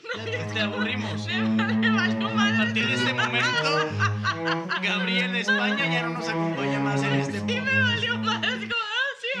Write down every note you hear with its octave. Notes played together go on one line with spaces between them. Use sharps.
G#2
A2
A2
B2
D#3
G#2
E3
F#3
G#3
E3
E3
C#3
G#2
G#2
A2